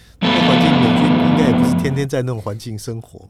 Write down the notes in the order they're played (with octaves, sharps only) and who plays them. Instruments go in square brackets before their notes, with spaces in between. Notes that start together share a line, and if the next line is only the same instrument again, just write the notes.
[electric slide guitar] F#2 F3 A3 B3 A4